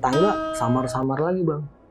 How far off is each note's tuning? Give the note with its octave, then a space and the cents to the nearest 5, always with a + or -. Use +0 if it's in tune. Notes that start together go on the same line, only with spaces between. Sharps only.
D#4 +30